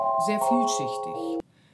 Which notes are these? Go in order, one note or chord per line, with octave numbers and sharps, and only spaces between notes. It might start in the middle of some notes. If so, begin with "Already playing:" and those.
Already playing: C#5 E5 G5 C6
G#4 C5 G5 A#5 C#6
E4 A#4 C#5 F5